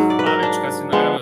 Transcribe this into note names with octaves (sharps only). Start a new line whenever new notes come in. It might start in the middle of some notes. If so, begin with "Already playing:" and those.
Already playing: G#2 F#3
D5
B4
A#4
D4
F3 G#3 B3